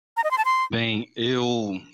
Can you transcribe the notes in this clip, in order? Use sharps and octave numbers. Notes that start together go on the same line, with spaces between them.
A#5
D#5
C6
A5
C6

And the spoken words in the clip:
Bem, eu